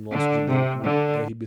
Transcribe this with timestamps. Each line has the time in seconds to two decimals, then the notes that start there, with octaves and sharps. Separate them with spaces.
0.14 D3
0.50 C3
0.83 D3